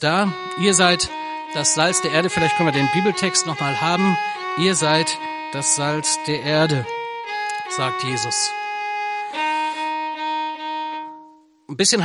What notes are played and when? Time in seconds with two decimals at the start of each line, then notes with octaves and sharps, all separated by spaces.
0.23 F#4
1.06 D#4
1.47 D#4
1.88 F#4
2.29 G#4
2.72 G#4
3.13 F#4
3.54 G#4
3.95 G#4
4.37 F#4
4.78 D#4
5.19 D#4
6.03 D#4
6.43 G#4
6.85 A#4
7.26 G#4
7.67 F#4
8.09 G#4
9.32 D#4
9.74 D#4
10.15 D#4
10.56 D#4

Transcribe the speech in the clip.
da. Ihr seid das Salz der Erde. Vielleicht können wir den Bibeltext nochmal haben. Ihr seid das Salz der Erde sagt Jesus. Ein bisschen